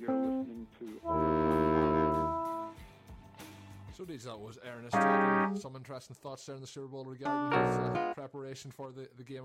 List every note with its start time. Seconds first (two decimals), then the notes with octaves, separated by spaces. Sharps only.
0.08 C4
1.05 D#2 E4
4.93 G3 C#4 D#4 G4 G#4 F5
7.25 D4
7.52 B1 F#4 A#4
7.95 G#3 B3 F4